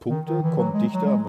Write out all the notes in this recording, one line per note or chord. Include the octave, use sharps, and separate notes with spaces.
D#3
D#3
E3
F#3
G#3
F#3
G#3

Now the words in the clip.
Punkte, kommt dichter, haben